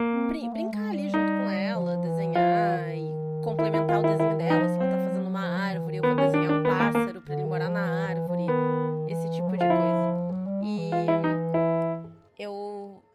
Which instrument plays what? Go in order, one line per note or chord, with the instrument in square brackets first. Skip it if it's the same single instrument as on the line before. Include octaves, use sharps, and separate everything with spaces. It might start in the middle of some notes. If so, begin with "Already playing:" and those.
Already playing: [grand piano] A#3
[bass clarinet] C4
A#3
A3
G#3
G3
[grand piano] D#4
[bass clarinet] F3
E3
[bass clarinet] F3 [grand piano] F4
[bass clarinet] E3
D#3
[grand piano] E4
E4
F4
E4
[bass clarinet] D#3 [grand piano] E4
[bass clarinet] D#3
E3
[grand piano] D#4
[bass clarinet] F3
[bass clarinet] F#3 [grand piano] C4
[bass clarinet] F#3
F3
F#3
E3
D#3
[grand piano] B3
C#4
D4
D4
B3
A#3
A#3
[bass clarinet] D3
D#3
F3
E3
E3
F3
[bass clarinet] D#3 [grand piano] B3
[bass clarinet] E3
F3
F#3
[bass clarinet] F3 [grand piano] F4
[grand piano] E4
[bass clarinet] F#3
G3
G#3
E3
[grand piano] F4
E4
D#4
E4